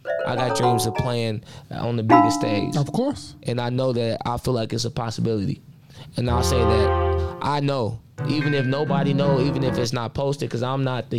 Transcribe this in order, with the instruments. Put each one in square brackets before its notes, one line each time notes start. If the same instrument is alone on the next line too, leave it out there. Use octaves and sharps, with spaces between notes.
[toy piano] B4 C5 D5 E5
A#4 C5
C#4 C#5 G5 A5 D6
C#4 A4 A#4 C#5 A#5 D#6
F#4 B4 F#5 A5 B5 C6
G#4 D#5 G#5 A#5
D4 D#4 F5 B5 E6
[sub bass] E2 [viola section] F3 G4
[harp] B2 D3
G6 A6 A#6 C7 C#7 D#7
D#3 F#3
E1 D#2 E3
G1 C#4